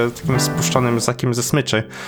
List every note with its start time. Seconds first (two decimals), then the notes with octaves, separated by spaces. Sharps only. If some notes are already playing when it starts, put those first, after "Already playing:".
0.23 E3
0.32 B2 D3 A3 D4 G4 B4
0.54 E3
0.76 G3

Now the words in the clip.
takim spuszczonym zakiem ze smyczy.